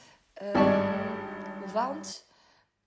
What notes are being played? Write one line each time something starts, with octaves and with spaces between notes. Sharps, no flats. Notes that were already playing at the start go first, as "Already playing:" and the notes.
G#1 G2 G4 D5 A5 C#6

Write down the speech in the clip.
Ehm, want